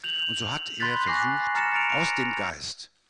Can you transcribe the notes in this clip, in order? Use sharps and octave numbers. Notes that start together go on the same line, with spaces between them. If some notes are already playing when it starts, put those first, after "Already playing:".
G6 F7 F#7
B5 C6 F#6 G6 A6 B6
G#5 C#6 D6 F#6 A#6 C7
A#5 F6 A6 A#6 C#7 E7
A6 A#6 D7 F7